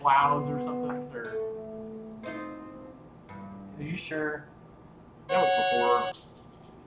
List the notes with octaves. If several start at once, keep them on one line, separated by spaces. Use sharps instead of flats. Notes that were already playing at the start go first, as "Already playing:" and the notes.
B3 C6
A3
C4 D#4 F4
G2
C#5 F#5